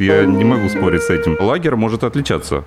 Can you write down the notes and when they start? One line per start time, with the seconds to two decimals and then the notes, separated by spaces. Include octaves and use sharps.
0.09 D#3 A#4
0.22 C#3
0.31 C3 A#4
0.53 G#2 C5
0.75 G2 A#4